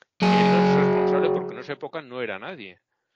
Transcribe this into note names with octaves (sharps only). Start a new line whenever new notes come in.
F#3 G#4